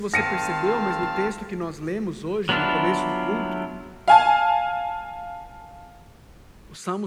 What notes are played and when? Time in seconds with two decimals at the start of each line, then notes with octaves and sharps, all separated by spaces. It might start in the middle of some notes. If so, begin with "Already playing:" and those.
0.14 D#3 C4 F5 A5 A#6 C#7 D#7
2.49 F#3 B3 D4 E4 F4
4.08 F5 G#5 A5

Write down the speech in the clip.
você percebeu, mas no texto que nós lemos hoje, no começo do culto, o Salmo